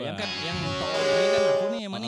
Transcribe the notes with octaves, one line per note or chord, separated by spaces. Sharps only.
F#4 G#5
C#4
G3 G#3 C#5